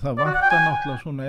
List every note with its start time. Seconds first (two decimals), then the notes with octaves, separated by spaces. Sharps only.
0.17 D5
0.26 F#4
0.34 F#5
0.42 G5
0.50 G#5